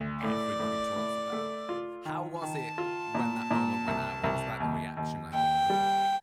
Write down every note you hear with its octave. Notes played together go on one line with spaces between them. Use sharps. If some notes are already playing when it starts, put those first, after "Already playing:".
Already playing: D2
A2 D5
A2
A2
A3
F4
D#3
D#3 A5
F4
A#2
A#2
C2
C2
D#2
D#2
D#2 G5
G3